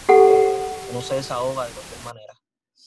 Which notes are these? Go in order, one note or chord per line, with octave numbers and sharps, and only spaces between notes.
G4 A4 F#5